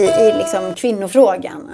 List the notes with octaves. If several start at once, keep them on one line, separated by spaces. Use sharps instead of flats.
E4